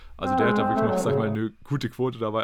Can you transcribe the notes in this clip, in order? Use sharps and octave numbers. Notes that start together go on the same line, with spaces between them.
C4
G#3
C4
A3
F#3
C#3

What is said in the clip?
Also der hat da wirklich noch, sag ich mal, eine gute Quote dabei.